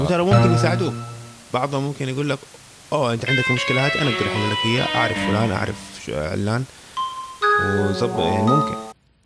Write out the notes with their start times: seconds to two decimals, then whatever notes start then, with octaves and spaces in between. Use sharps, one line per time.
0.31 A#2 E6
3.28 C5
3.58 C#5
3.79 E5
4.05 F#3
4.35 B4
4.78 D#4
5.16 G2
6.97 C6
7.42 G#4 D#6 F#6 G#6
7.77 F#3
8.13 A2
8.47 D#6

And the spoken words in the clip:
وترى ممكن يساعدوك. بعضهم ممكن يقول لك أوه أنت عندك المشكلة هذه أنا أقدر أحل لك هي أعرف فلان أعرف علان. وظب يعني ممكن.